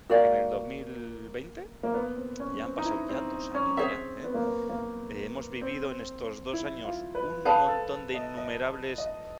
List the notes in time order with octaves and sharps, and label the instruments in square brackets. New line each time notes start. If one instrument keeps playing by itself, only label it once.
[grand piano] A#3 [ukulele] F#4 A#4 D5 F5
[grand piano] A#3
B3
C4
C#4
C4
D#4
E4
C4
C#4
[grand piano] C4 [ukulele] G#4 C#5 E5
[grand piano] B3
A#3
B3
A#3
C4
E4
F4
B4
[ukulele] G#4 C5 F5 A5 [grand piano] B4
[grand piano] A4
D#5
D#5
D#5